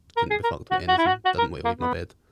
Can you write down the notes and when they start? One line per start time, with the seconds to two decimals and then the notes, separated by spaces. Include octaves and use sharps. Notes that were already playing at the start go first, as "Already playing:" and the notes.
0.17 A#4
0.30 G#4
0.43 A#4
0.71 F#4
0.88 F#4
0.98 E4
1.06 F#4
1.25 F#4
1.38 A#4
1.64 A#3
1.78 B3